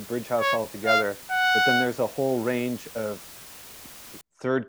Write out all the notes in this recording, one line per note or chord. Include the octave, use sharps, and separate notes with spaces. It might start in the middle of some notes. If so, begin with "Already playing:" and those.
C#5
F5
F#5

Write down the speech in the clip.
bridge house all together, but then there's a whole range of third